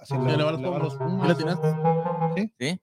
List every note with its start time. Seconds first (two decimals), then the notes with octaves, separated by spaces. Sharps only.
0.10 C#3
0.16 C3
0.79 C#3
1.00 C3
1.21 C#3
1.42 D#3
1.63 D#3
1.84 E3
2.05 F3
2.20 E3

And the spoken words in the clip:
se la, le va a le los va los ¿Sí Pumas. atinaste? Sí, ¿Sí?